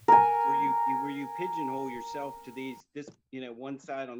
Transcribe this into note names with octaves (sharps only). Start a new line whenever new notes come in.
A#4 G#5